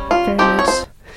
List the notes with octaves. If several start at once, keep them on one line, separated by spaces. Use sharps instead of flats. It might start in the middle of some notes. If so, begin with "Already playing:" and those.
Already playing: G3 C#4
F4
F3 C4 D#4 G4
C#5
C5